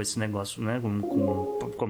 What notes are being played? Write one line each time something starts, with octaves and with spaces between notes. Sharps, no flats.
F4
C#4
C5
G#4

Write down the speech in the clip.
esse negócio, né? Com, com, com...